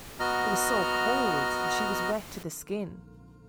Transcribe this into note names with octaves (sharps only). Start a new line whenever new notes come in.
B3 F#4 D#5 A#5 F6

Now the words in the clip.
It was so cold and she was wet to the skin.